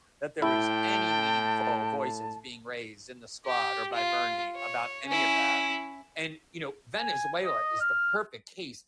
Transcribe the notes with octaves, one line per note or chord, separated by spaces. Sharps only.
A2 E4 G5 A5
G4
F4
C#5
C#4 E4
G#5
D#5
F6